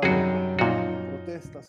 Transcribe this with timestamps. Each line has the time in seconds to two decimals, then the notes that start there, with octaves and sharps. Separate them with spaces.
0.02 F#2 C3 D#3 G3 F#4 G#4
0.59 A#2 F3 D#4 F#4